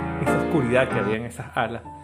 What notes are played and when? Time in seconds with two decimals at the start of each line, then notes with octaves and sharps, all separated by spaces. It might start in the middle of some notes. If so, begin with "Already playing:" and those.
Already playing: E2 C#3 E3 G3
0.26 F3 A#3 D4 F4 G#4
0.90 B2 G3